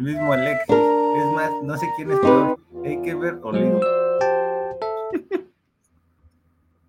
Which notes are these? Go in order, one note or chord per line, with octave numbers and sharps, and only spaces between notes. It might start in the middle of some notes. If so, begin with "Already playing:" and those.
E5
D4 A#4 A#5
A#5
G4
C4 D#4 B4
E2 F4
F3 F#3 G#3 F#4 G#4 C5
D5 E6
G4 G5 A5
A4 E5